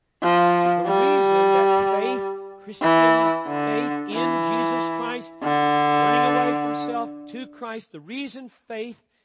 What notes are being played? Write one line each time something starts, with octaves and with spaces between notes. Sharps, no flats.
F3
G3
E3
D3
E3
D3